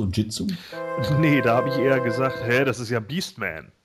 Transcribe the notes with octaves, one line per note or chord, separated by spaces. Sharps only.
E3 C5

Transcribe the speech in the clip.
und Jitsu? Nee, da habe ich eher gesagt, hä, das ist ja Beastman.